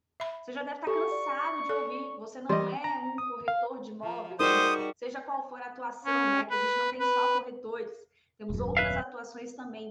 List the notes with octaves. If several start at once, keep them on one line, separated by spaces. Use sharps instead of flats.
E5 B5
G4 A4 G#5 C#6
D5
A4
E3 G3 D#5
A#5
D#6
F5
F3
G3 D#4 F#4 G#4 A#4 C5 D#6
C#4
B4
B4
D#1 F#2
B4 E5 F5